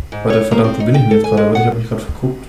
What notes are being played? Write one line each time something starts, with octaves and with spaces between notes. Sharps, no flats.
G#2
C#5
A#3
C4
D#4
G5
A4
G#5
G#3
F#5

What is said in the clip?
Warte, verdammt, wo bin ich denn jetzt gerade? Warte, ich habe mich gerade verguckt.